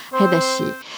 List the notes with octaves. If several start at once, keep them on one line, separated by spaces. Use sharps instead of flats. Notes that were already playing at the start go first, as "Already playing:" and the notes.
C4 C5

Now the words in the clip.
هذا الشيء